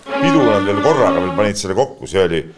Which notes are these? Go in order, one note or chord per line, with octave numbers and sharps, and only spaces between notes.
C#4
D4
D4
C#4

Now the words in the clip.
pidu nad veel korraga veel panid selle kokku, see oli,